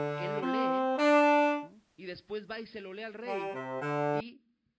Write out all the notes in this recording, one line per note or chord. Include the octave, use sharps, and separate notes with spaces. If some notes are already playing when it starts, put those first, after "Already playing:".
Already playing: D3
C4
D4
G3
C3
D3